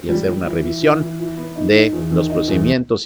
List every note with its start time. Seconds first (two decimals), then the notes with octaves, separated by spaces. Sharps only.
0.09 G3
0.27 G3
0.45 E3
0.63 E3
0.82 E3
1.00 E3
1.19 E3
1.37 B3
1.56 D#4
1.74 D#4
1.93 E2
2.10 D#3
2.30 D#4
2.48 E2